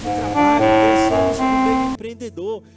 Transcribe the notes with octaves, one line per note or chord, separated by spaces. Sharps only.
G#2
D4
A2
F#2
C4